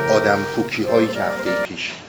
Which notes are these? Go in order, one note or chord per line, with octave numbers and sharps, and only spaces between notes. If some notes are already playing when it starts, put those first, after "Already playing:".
Already playing: A2 F3 A3 G4 A#4
C3 G3 A#3 A4 C5
C5
A#4 D5
C5
A#4 D5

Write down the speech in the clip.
آدم کوکی هایی که هفته پیش